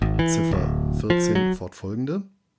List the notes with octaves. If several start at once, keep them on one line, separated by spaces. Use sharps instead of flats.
G#1
E3
D1
F3
F#3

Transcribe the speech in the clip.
Ziffer 14 fortfolgende,